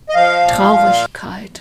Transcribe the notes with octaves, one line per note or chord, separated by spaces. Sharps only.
D#5
F3 F5
A#2
A#2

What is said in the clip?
Traurigkeit.